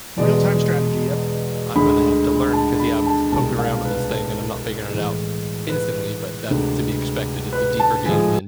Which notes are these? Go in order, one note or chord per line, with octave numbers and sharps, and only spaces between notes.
E2 B2 G#3 D5
D2 D3 G#3 B5
A5
B5
A5
C2 B2 G#3 A5
F5
B4
A4
A2 E3 G#3
B4
D2 C3 G#3
B4
A5
A2 F3 G#3 G#5